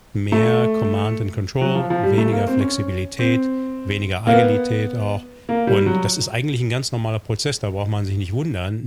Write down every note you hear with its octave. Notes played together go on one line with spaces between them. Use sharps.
A3
F#3
F3
F3
G3
A3
A#3
C4
C#4
C4
A#3
B3
A#3
G3
F#3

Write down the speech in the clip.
Mehr Command and Control, weniger Flexibilität, weniger Agilität auch Und das ist eigentlich ein ganz normaler Prozess, da braucht man sich nicht wundern.